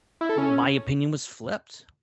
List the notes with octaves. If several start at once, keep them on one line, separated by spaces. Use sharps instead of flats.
E4
A4
C#4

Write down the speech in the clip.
my opinion was flipped.